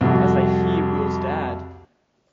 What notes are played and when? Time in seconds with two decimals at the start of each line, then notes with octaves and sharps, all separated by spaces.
0.01 C2 F2 A3 F#4